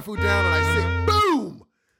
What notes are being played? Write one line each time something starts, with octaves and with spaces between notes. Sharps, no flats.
F2 A#4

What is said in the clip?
food down and I Uh-huh. sit, boom.